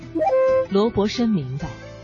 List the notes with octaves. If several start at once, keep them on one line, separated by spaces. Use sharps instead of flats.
E4
D#5
G5
C5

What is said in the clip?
罗伯森明白，